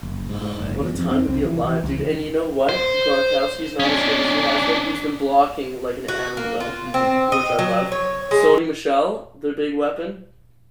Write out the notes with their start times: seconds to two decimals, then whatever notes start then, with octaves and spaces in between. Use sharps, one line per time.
0.03 F#1
0.29 G#2
0.42 G#2
0.60 F#1
0.80 E2
0.94 F2
1.11 C4
1.28 C2
1.45 E3
1.64 E3
1.84 C#2
2.69 C5
3.80 C#4 D4
6.08 F#4
6.37 A#3
6.60 F4
6.94 C4
7.32 D#5
7.59 F#3
7.92 C#5
8.31 G#3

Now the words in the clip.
What a time to be alive, dude. And you know what? Gronkowski's not as good as he has been. He's been blocking like an animal, though, Mhm. which I love. Sony Michel, their big weapon.